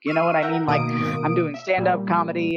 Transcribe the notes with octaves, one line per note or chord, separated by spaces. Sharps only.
C#6 E6 F6 C7 D#7
A#4 E5 F#5 G5 A#5
B2 D#3 A#3 D#6 D7
E5
A#2 G3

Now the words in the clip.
You know what I mean? Like Right. I'm doing stand up comedy.